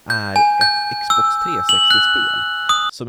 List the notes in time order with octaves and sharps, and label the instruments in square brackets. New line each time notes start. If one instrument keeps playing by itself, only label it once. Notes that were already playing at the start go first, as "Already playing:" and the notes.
[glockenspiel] G6
G#5
G6
E6
F#7
F#6
D#6